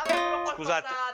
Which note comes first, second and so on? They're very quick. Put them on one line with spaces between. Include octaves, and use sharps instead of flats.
C#5 E4 F4 D#5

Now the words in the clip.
avrebbero qualcosa Scusate.